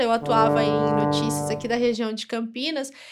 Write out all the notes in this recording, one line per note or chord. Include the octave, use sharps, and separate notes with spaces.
G2 A#2 D3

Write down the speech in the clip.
eu atuava em notícias aqui da região de Campinas